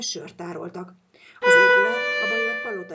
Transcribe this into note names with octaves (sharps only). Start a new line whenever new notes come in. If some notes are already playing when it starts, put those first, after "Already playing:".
B4
D5